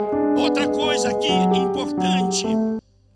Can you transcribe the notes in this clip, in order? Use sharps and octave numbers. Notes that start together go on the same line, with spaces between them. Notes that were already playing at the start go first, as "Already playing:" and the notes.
Already playing: G#3
D4
B3
G#3
B3
G#3
F#3
G4
D4
F#3
G4
A3